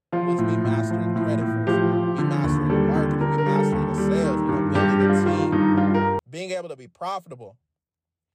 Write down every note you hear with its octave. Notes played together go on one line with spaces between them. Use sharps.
F3 F4
A2
A2
F3
A2
A2
F3 G4
F3
D3
D#2
G3 A4
D3
D3 A#4
A#4
G3
A4
D#2
G3
D#3
G2
G2 G4
G4
G3
F4
D#3 F4
G2 D#4
G3 F4
A#4